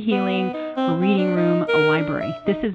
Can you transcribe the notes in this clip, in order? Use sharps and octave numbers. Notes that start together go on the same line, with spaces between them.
B3
D#4
C4
C4
D4
D#4
A#4
D4
E5
D#4